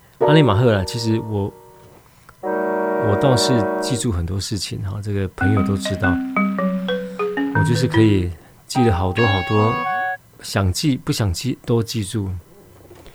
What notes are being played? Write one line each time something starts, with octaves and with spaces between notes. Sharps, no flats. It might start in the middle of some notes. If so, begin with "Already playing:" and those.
F#4 A#4 D5 A5 A#5
F#3 G3 A3 D#4 A#4
C4
G3
D#5
C4
G3
F#3
B4
G#4
C#4
D#3
B4
E4
D#4 G#4 G5
C#4 D#4 C#5 G5
B3
F#5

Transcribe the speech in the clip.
阿里马赫啦，其实我我倒是记住很多事情哈，这个朋友都知道，我就是可以记得好多好多，想记不想记都记住。